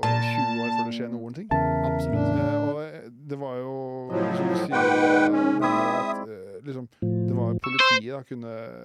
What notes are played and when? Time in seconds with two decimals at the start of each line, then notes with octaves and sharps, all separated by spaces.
0.03 A#2 A5
1.51 E2 C#3 A#4 E5 A5
2.12 A2 D4
4.10 A2 F3 F#3 D#5
4.72 G#2 D#3 B4 F#5 G5 D6
5.32 C#4
5.61 C4 E4 D5 E5 D#6
7.02 A2 F3
7.64 C#6 E6
7.80 C5